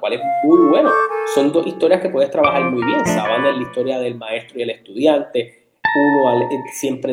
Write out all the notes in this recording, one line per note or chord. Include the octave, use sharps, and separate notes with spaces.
F5
A4 C#6
A4 C#6 D6 G6
A4 A#4 G#5
F3 C5 D6
A#4
F3 A3 D4
B4 C#5 D5
A5 A#5